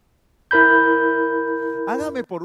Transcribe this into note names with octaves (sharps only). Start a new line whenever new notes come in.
E4 A#4 B5 G6